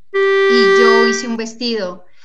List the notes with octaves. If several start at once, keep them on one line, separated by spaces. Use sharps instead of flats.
G4